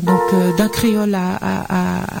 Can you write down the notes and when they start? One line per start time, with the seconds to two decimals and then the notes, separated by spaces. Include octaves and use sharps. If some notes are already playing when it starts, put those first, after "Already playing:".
0.07 F4 A4 A#4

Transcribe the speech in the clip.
Donc d'un créole à,